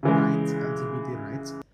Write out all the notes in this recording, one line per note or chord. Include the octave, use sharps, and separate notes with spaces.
C#3 E3 G#3